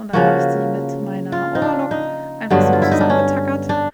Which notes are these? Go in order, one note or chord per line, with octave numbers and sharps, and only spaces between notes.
C#3 F3 A#3 F#4
F4
D#4
D4
D#4
G2 D3 F#3 B3
F4
E4
D#4
D4
C#4
D4